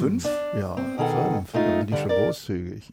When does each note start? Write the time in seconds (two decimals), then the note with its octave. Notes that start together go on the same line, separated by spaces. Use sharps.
0.25 D4
0.77 C4
0.98 B2 D#3 G#4 A4 F#5
1.53 G#3 A3 D#4 F4
1.91 G2 D3 G3
2.09 A#4 D5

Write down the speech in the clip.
fünf? Ja, fünf. Dann bin ich schon großzügig.